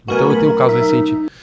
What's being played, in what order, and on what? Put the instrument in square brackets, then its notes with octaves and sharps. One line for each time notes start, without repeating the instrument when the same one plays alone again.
[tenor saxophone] B2 [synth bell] F#3 A3 C#4 [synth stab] F#4 A#4 G#5
[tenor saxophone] A#4 [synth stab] B5
[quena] D#4 [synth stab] E5